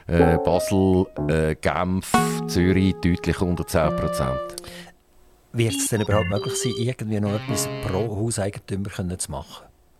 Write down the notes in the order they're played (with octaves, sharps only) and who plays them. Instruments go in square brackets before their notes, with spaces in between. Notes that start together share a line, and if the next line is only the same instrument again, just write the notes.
[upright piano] C#4 A4 C5 F#5 G5
D#5
D2
[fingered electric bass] E3 A#3 [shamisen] F#4 [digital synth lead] G#4
[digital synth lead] F3 [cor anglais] D5
[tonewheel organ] C#4
A#5
F#2 F3
G4
[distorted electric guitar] C3 [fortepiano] G4
[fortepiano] C#3 G#3